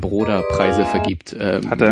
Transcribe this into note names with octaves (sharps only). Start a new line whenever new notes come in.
G#4 B4 D#5 A#5 D6
G4 B4 D5 C6 D#6
D4 F4 G#4 A#4 F5 G#5
G#3 A#3 C4 G#4 D#5 E5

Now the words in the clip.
Broder Preise vergibt, äh, Hat er?